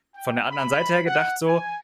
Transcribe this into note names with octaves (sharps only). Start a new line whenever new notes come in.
G5
B5
F#5
G#5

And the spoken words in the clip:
von der anderen Seite her gedacht so,